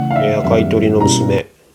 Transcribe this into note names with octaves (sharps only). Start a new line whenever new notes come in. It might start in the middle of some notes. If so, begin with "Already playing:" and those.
Already playing: C#3 E3 A3 C#4 F#5
F5
E5
F#2 D#3 G3 B3 E5
B2 G3 A#3 C#4 E4 A#5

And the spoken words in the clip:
え赤い鳥の娘